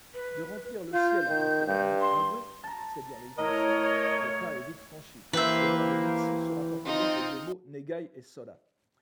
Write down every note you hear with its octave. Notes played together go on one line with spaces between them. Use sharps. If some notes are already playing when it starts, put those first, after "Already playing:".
B4
F4 G6
D#3
G2
C6
A5 A#5
A2 A#4 C#5 D#5
E3 A#3 G4 B4 C5 E5
C4 D#4 F4